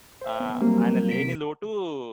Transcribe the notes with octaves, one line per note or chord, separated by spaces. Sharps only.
C5 E5
B3
F#3 G3 A#3 C4
C3 B6 D7